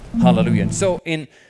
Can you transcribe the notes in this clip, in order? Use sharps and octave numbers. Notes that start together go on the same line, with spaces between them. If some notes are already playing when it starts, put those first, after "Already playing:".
A#3
F3
A3
E3
A2